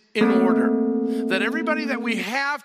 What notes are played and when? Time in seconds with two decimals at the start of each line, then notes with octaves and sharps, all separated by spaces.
0.21 A3 A#3 C4 A4